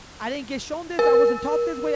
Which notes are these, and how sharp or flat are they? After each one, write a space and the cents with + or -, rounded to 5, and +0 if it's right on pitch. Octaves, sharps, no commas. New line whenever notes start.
A#4 +30